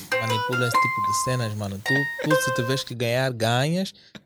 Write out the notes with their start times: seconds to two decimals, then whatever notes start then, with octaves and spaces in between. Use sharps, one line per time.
0.12 C4
0.30 B4
0.53 F5
0.75 C6
1.86 A#5
2.31 C5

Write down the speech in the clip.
manipulam esse tipo de cenas, mano. Tu, tu se tiveres que ganhar, ganhas